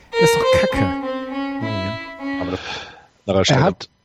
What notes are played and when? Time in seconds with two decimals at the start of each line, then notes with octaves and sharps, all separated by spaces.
0.13 A#4
0.43 C5
0.72 C#4
1.02 C4
1.31 C#4
1.61 E4
2.19 C#4